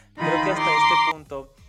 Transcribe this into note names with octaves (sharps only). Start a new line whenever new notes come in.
D#3 D#4 F4 B5
A#5 C6 D6